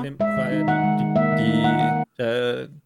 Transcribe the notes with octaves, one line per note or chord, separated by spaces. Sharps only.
G#3 E5
D#3
D#4
D#3 F#5
G#3
D#3
A#3 E5
D#3
D#4
D#3 F#5
A#3 F#5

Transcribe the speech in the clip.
allem war ja die, die, die äh